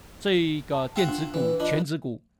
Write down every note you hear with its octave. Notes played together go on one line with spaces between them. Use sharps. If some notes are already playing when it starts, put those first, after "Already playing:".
A5
F4 E5 F#5 G5
D4
E3
D4 F4 D#5 B5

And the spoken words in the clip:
这个电子股、权值股